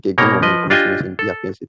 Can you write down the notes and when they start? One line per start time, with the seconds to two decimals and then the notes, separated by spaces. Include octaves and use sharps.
0.18 B2 A#3 C#5 G5 A#5
0.42 F3 B4 D#5
0.70 D4 F4 G4 D#5 G5 G#5
1.19 A4